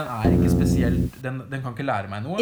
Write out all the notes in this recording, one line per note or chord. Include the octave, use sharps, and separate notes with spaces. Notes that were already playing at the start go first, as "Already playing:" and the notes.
B1 F2